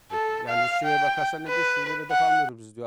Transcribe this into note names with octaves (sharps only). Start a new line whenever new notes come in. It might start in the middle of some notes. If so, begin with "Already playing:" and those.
A4
F5
G5
B4
F#5